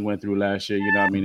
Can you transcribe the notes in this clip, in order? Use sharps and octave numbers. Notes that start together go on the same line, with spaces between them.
A5